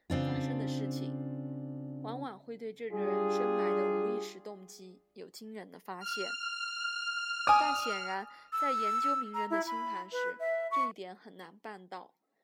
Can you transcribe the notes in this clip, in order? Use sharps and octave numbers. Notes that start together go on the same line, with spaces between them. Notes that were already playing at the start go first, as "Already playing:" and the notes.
C#3 C4 D4 F4
G3 D4 F4 G4 G#4
F6
D5 G#5 D#6
E6
A#5
E4
B5
B4
E5
C#6